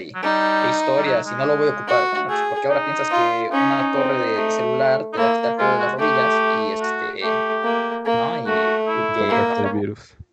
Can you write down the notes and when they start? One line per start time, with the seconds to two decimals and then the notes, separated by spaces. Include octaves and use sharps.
0.15 F#3
0.23 G3 D#4
0.98 G3
1.05 F#3
1.26 G#3
1.88 F#4
2.29 A3 G#4
2.70 D#4
3.11 F4
3.52 C#4 D#4
3.93 C4
4.35 A3
5.13 D#4
5.17 A#3 E4
5.58 G#3 F4
5.78 F#4
5.99 A3 G4
6.82 F#4
7.22 A3 G4
7.64 A#3
8.05 A#3
8.47 A3 F#4
8.88 E4
9.29 A#3
9.65 C#4